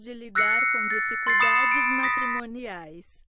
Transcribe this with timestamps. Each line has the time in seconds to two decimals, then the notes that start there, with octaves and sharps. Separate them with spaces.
0.35 E6 F#6 A#6 C7 C#7
0.90 A6
1.27 C6 A6 C7
1.40 B5 D#6 C#7 E7
1.72 D7
2.03 D#6 A#6 B6